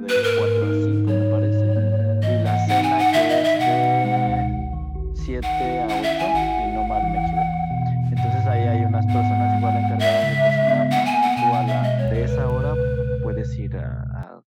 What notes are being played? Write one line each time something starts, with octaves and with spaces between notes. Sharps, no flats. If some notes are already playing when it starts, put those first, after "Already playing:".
Already playing: A#3
B4
G#2
A#4
G#2
D#4
G#2
F#3 C#5
G#2
G#2
A#3
A#3
E3 D#5
A#3 F#5
D#4 F#5
G#5
D#4
F#5
D#3 E5
D#5
D#4
E5
B2 F#5
B2
G#3
C#2
G#1
D#3
G#1
D#3
D#3 F#5
E4
C#4 F#5
E5
E4
G#5
G#1 F#5
G#1
G#1
E3
E2
E2
B2
E2
G#2 F#5
G#2
B3
G#2
B3 F#5
G#3
G#3
G#3
G#3 E5
C#3
G#3
B3
A#3 F#5
G#5
A#3
F#5
B2 G#5
F#5
B2
E5
G#3 D#5
C#5
C#2
A#4
C#3 B4